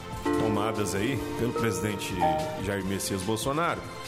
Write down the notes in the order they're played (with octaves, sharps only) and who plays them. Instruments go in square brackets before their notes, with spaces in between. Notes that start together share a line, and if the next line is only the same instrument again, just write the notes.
[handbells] D4 F4 A4
[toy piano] A#4
D#5 G5 A5